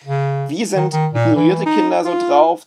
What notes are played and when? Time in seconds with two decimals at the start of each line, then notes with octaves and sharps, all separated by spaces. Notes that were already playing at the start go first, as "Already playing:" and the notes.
0.04 C#3
0.76 D#3
0.93 D#3
1.14 A#2
1.36 E3
1.66 D#4
2.05 F4